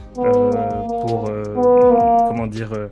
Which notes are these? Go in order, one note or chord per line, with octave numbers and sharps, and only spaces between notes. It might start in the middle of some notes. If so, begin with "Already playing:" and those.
B3
A#3
A#3
B3
A#3